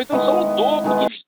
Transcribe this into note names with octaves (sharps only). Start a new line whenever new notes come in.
D#3 G#3 B3 E4
D#3 G#3 B3 E4